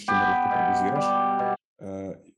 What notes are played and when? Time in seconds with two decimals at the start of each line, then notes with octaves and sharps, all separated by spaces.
0.08 B3 G4
0.51 B2
0.95 G3
1.39 B2